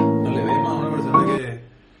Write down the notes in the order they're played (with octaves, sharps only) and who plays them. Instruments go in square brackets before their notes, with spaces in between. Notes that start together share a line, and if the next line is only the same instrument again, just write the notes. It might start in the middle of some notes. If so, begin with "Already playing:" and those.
Already playing: [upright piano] A2 E3 A#3 C#4 A#5
A#5
E3 G3 D4 C#6